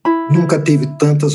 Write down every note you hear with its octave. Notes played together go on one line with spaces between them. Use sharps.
E4 B5
E4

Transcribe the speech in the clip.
nunca teve tantas